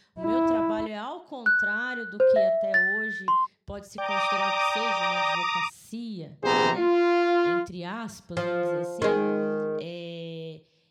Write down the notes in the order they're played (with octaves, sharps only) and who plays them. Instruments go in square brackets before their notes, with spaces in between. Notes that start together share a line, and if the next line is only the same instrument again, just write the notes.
[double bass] E4
[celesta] F#6
C5
E5
A6
C6
[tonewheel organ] D5 G5 [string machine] A#5 D6 D#6
[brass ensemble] A#1 C3 B3 G#4 C5 A#5
F4
[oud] F3
D#3 G#3